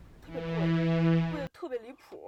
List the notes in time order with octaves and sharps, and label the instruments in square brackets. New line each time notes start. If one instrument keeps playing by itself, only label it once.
[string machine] E3